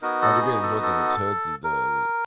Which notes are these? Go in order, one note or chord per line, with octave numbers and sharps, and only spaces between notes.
B3 D#4 F#4 A#4
A4
G#4
A4
A4
A#4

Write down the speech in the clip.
那就变成说整个车子的